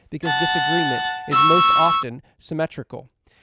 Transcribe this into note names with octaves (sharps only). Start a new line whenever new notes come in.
F#5 A5
C#6 E6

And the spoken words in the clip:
Because disagreement is most often symmetrical.